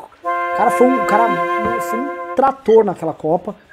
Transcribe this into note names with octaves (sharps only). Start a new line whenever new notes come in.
F4 C5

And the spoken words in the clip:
Cara foi um, cara, foi um trator naquela Copa.